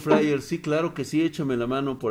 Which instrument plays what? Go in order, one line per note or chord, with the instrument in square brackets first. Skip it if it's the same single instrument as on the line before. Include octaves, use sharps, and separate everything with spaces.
[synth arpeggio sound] G#3 A#3 D4 D#4 G4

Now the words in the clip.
Flyer. Sí, claro que sí, échame la mano por